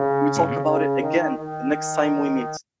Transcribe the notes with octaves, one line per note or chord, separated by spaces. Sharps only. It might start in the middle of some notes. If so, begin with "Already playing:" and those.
Already playing: C#3
C#3
D#3
D#3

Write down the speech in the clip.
we talk Mhm. about it again the next time we meet